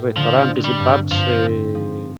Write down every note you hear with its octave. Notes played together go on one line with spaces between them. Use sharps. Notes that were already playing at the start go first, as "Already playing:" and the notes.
Already playing: A2
D3 F3
C4
G3
G2
G2 F3
C4
F3